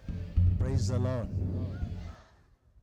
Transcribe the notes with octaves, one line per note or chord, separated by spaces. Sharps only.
F2
F2
G#2
G2
F#2
F2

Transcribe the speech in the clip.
ప్రైజ్ అలా